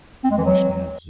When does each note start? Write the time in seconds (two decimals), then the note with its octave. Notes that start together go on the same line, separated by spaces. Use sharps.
0.24 C4
0.31 G#3
0.38 E3
0.44 F#3